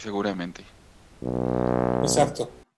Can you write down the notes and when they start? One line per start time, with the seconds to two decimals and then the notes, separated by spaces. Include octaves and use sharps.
1.23 B1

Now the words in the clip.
seguramente. Exacto.